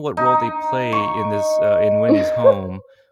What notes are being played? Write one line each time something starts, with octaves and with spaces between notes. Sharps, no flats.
D#4
C#6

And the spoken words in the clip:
what role they play in this uh, in wendy's home